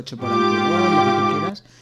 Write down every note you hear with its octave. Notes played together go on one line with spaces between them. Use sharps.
G#2 F4 G4 D6